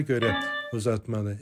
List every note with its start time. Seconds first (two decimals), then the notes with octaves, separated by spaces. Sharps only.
0.22 D5
0.28 C#4
0.34 D5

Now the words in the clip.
göre uzatmalı.